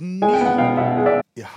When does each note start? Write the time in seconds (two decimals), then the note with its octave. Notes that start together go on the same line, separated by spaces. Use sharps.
0.22 G#3 G#5
0.34 G5
0.41 B3 F#5
0.58 B2 F5 G5
0.77 B2 E5 F#5
0.97 G#3
1.06 D5 E5